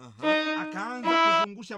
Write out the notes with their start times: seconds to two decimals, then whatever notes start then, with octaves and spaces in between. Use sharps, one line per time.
0.23 D#4
1.04 E4